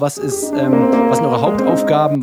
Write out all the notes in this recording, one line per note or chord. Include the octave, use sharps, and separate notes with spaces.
G#4
G4
G4
D#4
D4
C4
A#3
C4
A#3
G#3
C4
D#4